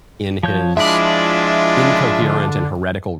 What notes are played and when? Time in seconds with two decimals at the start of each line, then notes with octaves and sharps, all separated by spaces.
0.43 F3 C#5 G6
0.77 F3 G#3 D4 E4 F4 D5 E5
2.22 D3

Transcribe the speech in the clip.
in his incoherent and heretical